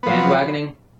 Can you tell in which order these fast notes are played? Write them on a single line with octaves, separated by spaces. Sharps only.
B3 F3 F#3